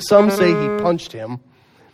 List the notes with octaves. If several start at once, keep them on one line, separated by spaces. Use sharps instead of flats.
G#3
G3
G#3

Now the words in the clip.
Some say he punched him.